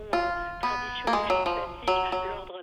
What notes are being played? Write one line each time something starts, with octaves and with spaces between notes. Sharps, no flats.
F4
B3
A#3
G#3
F#3
F3
F#3
F#3